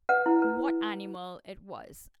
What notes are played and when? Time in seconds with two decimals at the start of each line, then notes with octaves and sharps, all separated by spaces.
0.09 B4 F#5
0.26 E4
0.42 B4